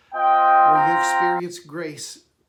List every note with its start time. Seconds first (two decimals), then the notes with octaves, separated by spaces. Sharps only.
0.14 C4 F4 D#5 G5
0.75 G5 A#5